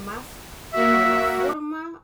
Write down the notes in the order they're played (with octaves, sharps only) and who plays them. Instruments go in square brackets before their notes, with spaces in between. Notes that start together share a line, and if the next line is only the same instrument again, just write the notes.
[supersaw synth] A#3 F#4 [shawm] E5